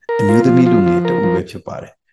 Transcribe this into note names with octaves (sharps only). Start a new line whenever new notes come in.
A#4
F4
F3
F4
F3
A#4
F3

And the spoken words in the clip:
အမျိုးသမီးလူငယ်တဦးပဲဖြစ်ပါတယ်